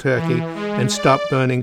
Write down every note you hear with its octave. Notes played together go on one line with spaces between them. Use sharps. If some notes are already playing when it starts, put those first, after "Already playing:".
E3
G#3
D5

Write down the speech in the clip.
turkey and stopped burning